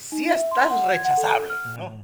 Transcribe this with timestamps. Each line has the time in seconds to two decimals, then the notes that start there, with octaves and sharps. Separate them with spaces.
0.12 D#4
0.34 E5
0.51 C6
0.70 F#5
0.92 G#6
1.05 F#5
1.17 A4
1.50 F6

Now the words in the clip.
sí estás rechazable, ¿no?